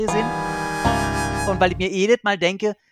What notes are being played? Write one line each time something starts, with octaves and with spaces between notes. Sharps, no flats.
D#3 E3 G3 B3 F4 G#5
C#2 G#2 A3 A#3 C#4 F4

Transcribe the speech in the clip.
gesehen. Und weil ich mir jedes Mal denke,